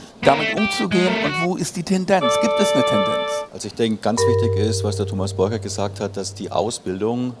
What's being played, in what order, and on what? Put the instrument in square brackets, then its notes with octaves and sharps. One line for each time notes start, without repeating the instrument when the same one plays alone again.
[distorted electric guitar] B3 A#4
A3
G4
G#3
A3 A#4
F#4
[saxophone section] A4 D5
[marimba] G2 A#4